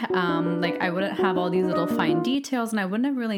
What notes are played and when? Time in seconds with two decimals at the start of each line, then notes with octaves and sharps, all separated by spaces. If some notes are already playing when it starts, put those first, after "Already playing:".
0.10 F#4
0.29 D4 D#4
0.46 B4
0.64 B4
0.83 D#4
1.00 D#4
1.19 F#4
1.36 D#4
1.55 F#4
1.63 D#4
1.72 D4 D#5
1.91 A#3
2.09 F4